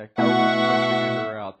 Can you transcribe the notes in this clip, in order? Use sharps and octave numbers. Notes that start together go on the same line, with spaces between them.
B2 A3 B3 E4 E5 F#5 C#6